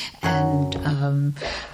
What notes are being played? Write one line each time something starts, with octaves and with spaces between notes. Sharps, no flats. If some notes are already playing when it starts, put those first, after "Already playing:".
F#2 C#5 F#5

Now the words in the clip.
and um,